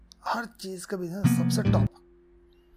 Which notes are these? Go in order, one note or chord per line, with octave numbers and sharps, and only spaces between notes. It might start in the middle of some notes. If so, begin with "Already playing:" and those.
C3 F3 A#3 B3
A1 D2 A2 G3